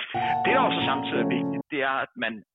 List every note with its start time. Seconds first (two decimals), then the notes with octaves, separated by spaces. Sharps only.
0.14 A#2 F#5
0.22 A5
0.29 F#5
0.47 F3 A3 C#4 A5
0.81 A#2 A#5
1.14 F3 A3 C#4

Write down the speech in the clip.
Det, der også samtidig er vigtigt, det er, at man